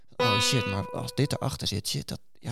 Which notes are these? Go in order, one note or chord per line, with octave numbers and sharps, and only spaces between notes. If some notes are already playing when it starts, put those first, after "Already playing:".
B3